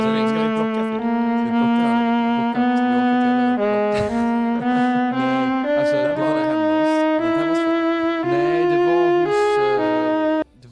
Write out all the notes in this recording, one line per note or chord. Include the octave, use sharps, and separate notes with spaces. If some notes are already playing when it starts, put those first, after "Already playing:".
Already playing: A3
A#3
A#3
B3
G#3
A#3
B3
C4
D4
D#4
E4
F4
G#4
D#4